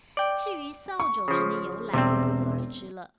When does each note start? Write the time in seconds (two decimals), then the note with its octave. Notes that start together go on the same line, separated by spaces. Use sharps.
0.17 D5 G5
1.00 C#6
1.28 C#3 F3
1.93 E1 C3 G3 C4 E6